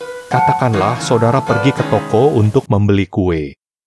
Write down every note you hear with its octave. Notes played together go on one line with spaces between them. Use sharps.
B4
G#2 F3 F#5 A5
E3 F3 A#3 C#4 D#4
C#3 E3 A3
F3 B3 A4 B4 D5
C3 D#3 G#3 C#4 D#4 E4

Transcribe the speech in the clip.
Katakanlah saudara pergi ke toko untuk membeli kue.